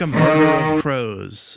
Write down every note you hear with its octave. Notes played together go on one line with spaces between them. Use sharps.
D#3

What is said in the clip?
a murder of crows.